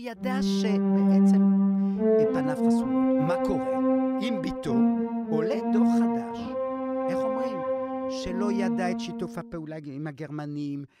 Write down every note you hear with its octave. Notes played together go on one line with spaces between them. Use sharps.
G3
A3
C4
A#3
C4
A#3
A#3
A3
A#3
C4
A#3